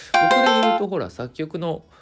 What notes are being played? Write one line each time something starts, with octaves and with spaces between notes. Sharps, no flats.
F4 G5
C5
A4
F4